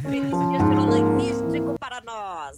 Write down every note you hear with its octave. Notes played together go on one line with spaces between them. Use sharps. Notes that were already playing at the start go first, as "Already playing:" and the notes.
C#4
F3
G#2
A#3
C4
E3